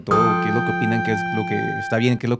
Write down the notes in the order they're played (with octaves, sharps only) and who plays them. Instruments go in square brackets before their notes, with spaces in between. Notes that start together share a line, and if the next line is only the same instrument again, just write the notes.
[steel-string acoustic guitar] F3 A4 [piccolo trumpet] G5 [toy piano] D#6